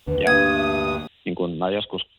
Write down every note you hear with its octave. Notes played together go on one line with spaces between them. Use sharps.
D#2 D3 B4
D2 G2 A#3 D#6 G#6
E5